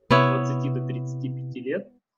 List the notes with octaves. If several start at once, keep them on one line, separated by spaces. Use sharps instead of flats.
C3 B3 E4 C#5